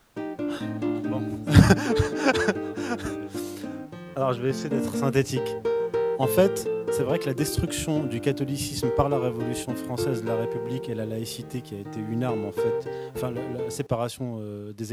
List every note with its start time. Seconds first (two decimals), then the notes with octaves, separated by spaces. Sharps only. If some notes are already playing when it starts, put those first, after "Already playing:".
0.16 F3 D#4 G4
0.39 D4 F4
0.60 A2 C4 D#4
0.82 D4 F4
1.03 A2 D#4 G4
1.46 A2 D4 F4
1.85 G4
1.90 F3 F4 A4
2.12 D#4 G4
2.33 G2 F4 A4
2.55 D#4 G4
2.77 G2 D4 F4
3.05 D#4 G4
3.20 G2
3.34 D4 F4
3.63 D#3 C4 D#4
3.92 F3
4.07 F2
4.21 G3
4.50 C3 F3 A3
4.71 A#3 D4
4.93 F2 A#3 D4
5.36 A2 G4 A#4
5.65 G4 A#4
5.79 F3
5.94 G4 A#4
6.22 A2 A4 C5
6.44 G4 A#4
6.65 F3 A4 C5
6.87 G4 A#4
7.09 F3 F4 A4
7.38 D#4 G4
7.52 D3 G4
7.67 D4 F4
7.95 G2 D4 F4
8.39 G2
8.82 F2 G4 A#4
9.11 F4 A4
9.26 F2
9.40 D#4 G4
9.69 F3 C4 D#4
9.98 F4 A4
10.12 F3
10.26 G4 A#4
10.55 D2
10.98 D2
11.41 D#3
11.85 D#3
12.28 F2 F4 A4
12.57 G4 A#4
12.72 C3
12.86 G4 A#4
13.15 F2 F4 A4
13.36 D#4 G4
13.58 C3 F4 A4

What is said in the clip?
Bon. Alors, je vais essayer d'être synthétique. En fait, c'est vrai que la destruction du catholicisme par la Révolution française, la République et la laïcité, qui a été une arme en fait, enfin la, séparation euh, des